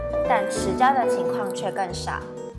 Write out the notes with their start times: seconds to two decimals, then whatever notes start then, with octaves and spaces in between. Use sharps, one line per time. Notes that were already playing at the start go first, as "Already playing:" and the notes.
Already playing: E2 D5
0.13 D5
0.25 C5
0.55 B2 A3 D4 A4
1.02 B4